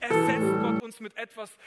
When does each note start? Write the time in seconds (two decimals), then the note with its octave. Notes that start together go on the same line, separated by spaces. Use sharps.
0.10 E3 A4
0.26 A2
0.42 G3
0.58 A2